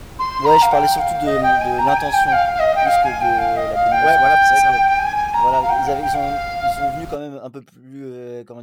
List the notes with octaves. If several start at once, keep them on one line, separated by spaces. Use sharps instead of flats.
C6
A#5
F5
G5
F5
D#5
G5
G#5
A#5
G5
G#5
G5
G5
F5
F5
D#5
G5
F5
G#5
G5
F5
D#5
F5
G5
G#5
G#5
A#5
A#5
F5
G5
F5
G5
F5